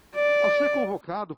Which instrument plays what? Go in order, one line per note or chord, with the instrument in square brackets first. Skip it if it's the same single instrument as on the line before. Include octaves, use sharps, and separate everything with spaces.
[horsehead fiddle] D5